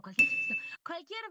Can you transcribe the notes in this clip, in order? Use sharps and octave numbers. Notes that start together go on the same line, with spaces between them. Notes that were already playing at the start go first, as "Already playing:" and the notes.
E7